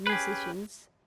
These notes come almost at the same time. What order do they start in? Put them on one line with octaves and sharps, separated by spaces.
B4 G#4 G4 C#4